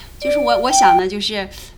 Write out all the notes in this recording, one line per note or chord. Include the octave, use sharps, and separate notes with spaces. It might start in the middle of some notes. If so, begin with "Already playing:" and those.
D5
G5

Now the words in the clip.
就是我我想呢，就是